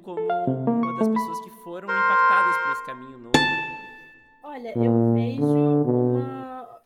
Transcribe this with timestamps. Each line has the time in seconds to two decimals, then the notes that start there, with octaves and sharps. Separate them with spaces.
0.17 A4
0.30 F5
0.47 C3
0.67 A#3
0.83 C#6
1.01 A3
1.16 B5
1.88 A#4 C5 C6
3.34 A5
4.76 A#2
5.38 D3
5.85 B2